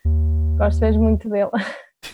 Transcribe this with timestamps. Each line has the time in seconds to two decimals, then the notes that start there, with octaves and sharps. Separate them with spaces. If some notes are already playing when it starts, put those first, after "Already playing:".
0.05 D#2